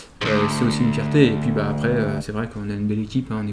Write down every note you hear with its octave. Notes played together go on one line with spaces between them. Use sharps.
D2 G#2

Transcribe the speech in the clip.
euh, c'est aussi une fierté. Et puis bah, après, euh, c'est vrai qu'on a une belle équipe, hein, on est